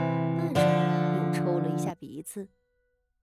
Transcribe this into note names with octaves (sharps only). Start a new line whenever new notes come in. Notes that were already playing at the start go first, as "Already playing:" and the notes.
Already playing: C3 E3
D3 F3